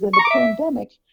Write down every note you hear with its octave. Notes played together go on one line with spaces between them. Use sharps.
C#6
A#5
D6
E5